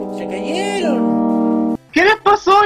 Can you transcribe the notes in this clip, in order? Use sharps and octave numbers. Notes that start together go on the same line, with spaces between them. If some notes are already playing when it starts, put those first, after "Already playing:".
Already playing: G3 B3 D#4 G#4 B4
G3 A#3 D#4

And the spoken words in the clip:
Se cayeron. ¿Qué les pasó?